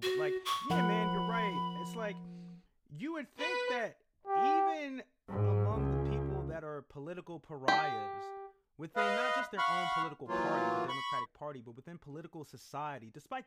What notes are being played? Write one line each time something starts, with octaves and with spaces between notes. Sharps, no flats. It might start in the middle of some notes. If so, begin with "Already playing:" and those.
F#4
C#6
F3 A#4 F#5 B5
B4
G4
G#2
C#2
G4
B4 D#5 F5
F5 F#5 B5 C#6 F6
E3 F#3 A#3 F4
B5 C#6